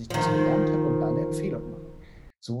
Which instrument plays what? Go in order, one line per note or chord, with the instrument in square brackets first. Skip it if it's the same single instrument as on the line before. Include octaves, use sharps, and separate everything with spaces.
[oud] D#3 F3